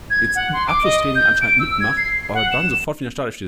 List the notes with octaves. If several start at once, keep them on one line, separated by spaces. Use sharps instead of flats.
G#6
F#5
C6
D6
D#5
G6
D7
E6
G#6
C7
F#5
E7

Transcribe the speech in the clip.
jetzt ein Abschlusstraining anscheinend mitmacht, aber dann sofort wieder Startelf steht.